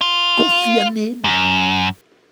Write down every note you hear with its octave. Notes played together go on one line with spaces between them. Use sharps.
F4
F#2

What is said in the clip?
confia nele.